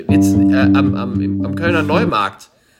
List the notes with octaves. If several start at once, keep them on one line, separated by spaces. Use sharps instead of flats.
G2
G2
G2
G2
G2
D4
G2
F3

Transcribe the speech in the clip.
Jetzt äh, am, am, am Kölner Neumarkt